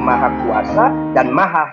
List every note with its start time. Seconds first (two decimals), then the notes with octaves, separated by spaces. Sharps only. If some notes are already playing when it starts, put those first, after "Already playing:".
Already playing: D2 C3 D#3 A#5
0.10 G#5
0.39 G5
0.53 F5
0.68 D#2 D#3 D#5
1.26 D#5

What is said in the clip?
maha kuasa, dan maha